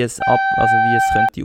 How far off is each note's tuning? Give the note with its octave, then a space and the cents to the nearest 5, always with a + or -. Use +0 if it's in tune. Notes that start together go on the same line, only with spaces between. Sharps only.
G5 -15